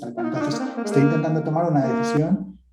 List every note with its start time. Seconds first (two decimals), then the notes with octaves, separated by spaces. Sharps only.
0.17 F4
0.24 D#4
0.36 D#4
0.41 D4
0.52 A#3
0.59 C4
0.77 A#3
0.84 G#3
0.91 A#3
1.83 A#3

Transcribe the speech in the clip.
tal cual. Entonces, estoy intentando tomar una decisión